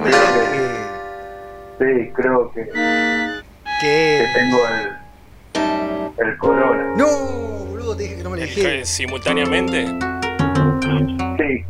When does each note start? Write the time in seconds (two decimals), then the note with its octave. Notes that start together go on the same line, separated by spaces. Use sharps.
0.12 D4 F4 G4 B4 A#5 C6
2.75 A#3 D#4 G#4 F5 F#6 A6 B6
3.67 G#5 B6
5.55 F#2 A2 G3 D#4 E5 A5
6.43 C#4 G#4 A#4 C5
9.08 D5
9.27 F2
9.45 A4
9.67 F5
9.86 E5
10.01 F#4
10.22 A#4
10.39 C#4
10.55 C4
10.82 G5
11.19 F#3